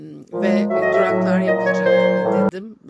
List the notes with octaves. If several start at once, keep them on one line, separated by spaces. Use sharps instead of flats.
A#2 F3 G#3
A2 F#3 E5
D#5
E5
A2 F#3
A#2 F#3 D#5
C#5
A#2 F#3 C5
A2 E3 G3